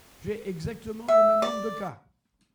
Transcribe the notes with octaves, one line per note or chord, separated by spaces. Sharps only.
E5
D5